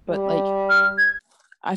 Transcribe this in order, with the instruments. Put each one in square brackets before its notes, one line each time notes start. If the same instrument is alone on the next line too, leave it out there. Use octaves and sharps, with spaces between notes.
[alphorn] G3
[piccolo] F6
G#6